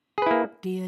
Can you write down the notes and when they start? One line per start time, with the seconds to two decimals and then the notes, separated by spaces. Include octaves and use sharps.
0.18 G#4
0.22 B4
0.26 E4
0.31 A#3